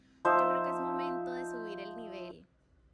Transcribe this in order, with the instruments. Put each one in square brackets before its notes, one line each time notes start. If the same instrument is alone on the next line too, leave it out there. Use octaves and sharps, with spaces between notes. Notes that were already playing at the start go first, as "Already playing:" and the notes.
[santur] F3 D#4 C5 E5